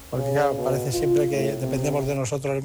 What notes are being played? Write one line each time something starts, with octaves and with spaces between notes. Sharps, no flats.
C#3
B2
F4
A2
C3